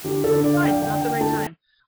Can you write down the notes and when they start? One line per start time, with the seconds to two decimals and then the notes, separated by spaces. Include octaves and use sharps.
0.04 D3 G4
0.24 D3 A4
0.44 D3 D5
0.53 F5
0.62 D3 G5
0.72 D5
0.82 D3 G5
1.01 D3 G5
1.21 A3 A5